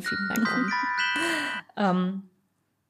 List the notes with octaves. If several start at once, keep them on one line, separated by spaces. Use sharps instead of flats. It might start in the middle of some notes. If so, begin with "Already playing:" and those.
F6 F#6 A#6
C6 D#6 G6 B6
B5 A6 B6 D7
F#6 G6 B6 E7 F#7 G7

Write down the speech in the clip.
Feedback um? ähm,